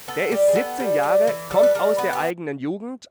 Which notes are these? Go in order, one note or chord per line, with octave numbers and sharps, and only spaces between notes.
B3 A4
G3 G4
G#4
B3 A4
G3
G3
E3
G3 A4
B4
G3 A#4
B3 B4
G4